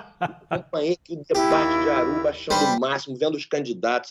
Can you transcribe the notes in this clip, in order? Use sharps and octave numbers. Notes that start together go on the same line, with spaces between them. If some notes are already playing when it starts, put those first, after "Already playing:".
E4 G4
D#2
G3 B4 C5